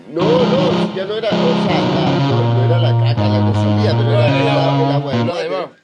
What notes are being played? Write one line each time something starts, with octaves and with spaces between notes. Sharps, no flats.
D#3 F#3
F3 G#3
D#3 F#3
F3 G#3
F3 G#3
D#3 F#3
B2
C#3
D#3
C#3 F3
C#3
A#2
G#2
G#2
A#2
C#3
A#2